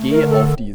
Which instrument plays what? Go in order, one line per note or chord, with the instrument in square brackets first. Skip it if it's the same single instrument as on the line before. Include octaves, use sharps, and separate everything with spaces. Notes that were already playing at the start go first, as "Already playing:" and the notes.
Already playing: [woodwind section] A3
[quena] A#4
[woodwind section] D3
[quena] A4